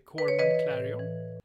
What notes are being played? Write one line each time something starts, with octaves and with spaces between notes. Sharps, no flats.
B4
C#5
E3 B4 D#5
A2
E3